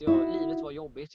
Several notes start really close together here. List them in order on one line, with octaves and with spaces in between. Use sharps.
E4 D#4 F#4